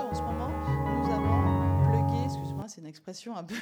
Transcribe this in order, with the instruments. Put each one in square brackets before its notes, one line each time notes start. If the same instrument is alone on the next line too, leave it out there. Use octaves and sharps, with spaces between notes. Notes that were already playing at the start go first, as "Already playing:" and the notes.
Already playing: [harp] G#3 G#4 B4 G#5
D#2
D#2
D#2
C#3 B5
G#3 B5
F#3 C#6
C#6
F#2
B5
F#3 A#5
F#2
C#3